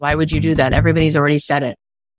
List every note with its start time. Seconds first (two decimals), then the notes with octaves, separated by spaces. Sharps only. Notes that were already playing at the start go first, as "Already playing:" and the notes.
0.10 F#2
0.33 G#2
0.55 A2
0.71 G#2
0.77 A2
0.99 A2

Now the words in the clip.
Why would you do that? Everybody's already said it